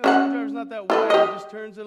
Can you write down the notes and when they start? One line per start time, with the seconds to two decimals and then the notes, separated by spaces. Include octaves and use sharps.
0.04 C#4 E5 F#5
0.90 E4 A4 B4
1.10 G4 D#5